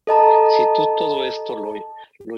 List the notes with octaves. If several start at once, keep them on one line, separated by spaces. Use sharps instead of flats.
A4 D#5 A5 A#5